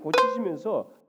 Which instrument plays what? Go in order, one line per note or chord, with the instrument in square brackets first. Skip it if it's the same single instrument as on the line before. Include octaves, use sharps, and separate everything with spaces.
[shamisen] B4 C5